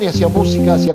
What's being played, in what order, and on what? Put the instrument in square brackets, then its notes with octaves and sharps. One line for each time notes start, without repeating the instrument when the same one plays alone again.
[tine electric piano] C2 [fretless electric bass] G2
[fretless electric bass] F2 [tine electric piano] F3
[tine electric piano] C4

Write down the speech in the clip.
y hacía música, hacía